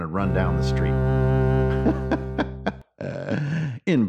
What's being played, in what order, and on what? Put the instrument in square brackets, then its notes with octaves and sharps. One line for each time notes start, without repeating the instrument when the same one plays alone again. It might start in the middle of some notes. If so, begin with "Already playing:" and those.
[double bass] C2 C3